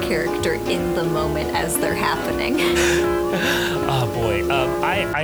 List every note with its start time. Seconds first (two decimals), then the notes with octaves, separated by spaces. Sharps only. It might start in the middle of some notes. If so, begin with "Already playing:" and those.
Already playing: B3 D4 F4
0.26 G#3
0.66 B3 D4 F4
1.04 G#3
1.42 B3 D4 F4
1.82 G#3
2.19 B3 D4 F4
2.58 F3
2.98 G#3 D4
3.36 F3
3.75 G#3 D4
4.14 F3
4.53 G#3 D4
4.91 F3